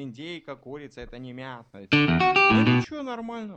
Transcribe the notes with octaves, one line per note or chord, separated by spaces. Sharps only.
D3
E2
F#4
G4
A2
B2